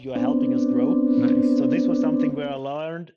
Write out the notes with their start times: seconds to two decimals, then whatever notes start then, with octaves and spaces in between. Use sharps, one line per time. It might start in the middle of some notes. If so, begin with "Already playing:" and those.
0.16 B3 C4 D4